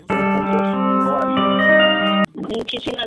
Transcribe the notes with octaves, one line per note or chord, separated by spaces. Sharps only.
G3 A4
G3
C4
C4
G3 D5
D#5
D#4
F5
G3 D#5